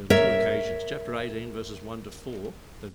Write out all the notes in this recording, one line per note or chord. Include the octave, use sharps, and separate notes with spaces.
A#4 C#5 E5